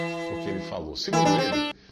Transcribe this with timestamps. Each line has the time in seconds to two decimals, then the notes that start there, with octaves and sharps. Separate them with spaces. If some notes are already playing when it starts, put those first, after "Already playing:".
Already playing: E3
1.13 E3 E4
1.25 D4
1.38 C4
1.52 D4